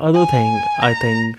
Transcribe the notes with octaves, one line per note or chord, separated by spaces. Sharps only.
G#5
A#5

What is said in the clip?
other thing I think